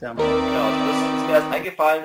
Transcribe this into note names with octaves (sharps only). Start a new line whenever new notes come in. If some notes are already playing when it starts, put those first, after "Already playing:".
D#2 D#3 C4 A#4 B4 D5 E5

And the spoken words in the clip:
Ja. Genau, also das ist mir erst eingefallen.